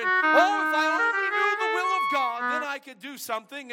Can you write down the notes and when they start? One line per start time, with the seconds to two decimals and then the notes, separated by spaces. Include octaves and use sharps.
0.03 F#4
0.23 D#4
0.50 D#4
0.98 A#4
1.13 G4
1.31 G#4
1.58 A4
1.83 C#6
2.39 B3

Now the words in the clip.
And, oh, if I only knew the will of God, then I could do something.